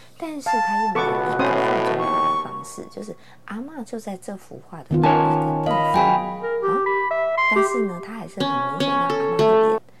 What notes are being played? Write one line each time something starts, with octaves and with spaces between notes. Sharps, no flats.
F5 A5
C#2 B2 B3 A4 C#6 D6
A2 C#4 C5 D#6
D#2 C#6
D#3 B3 F4
C#4 D#4 A#4 C#5 G#5 A5
D#5 F5 B5
F#3 F#4 G#4 G5 G#5 B5
A#4
G4
B5
E5
C6
G4
C#4
C#4
A4
A3